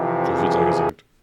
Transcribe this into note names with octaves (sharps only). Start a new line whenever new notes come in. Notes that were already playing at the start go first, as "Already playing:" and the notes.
Already playing: F2 C3 E3
G#4